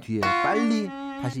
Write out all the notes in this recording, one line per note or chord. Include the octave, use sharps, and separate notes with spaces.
F4 F#4
D4
C#4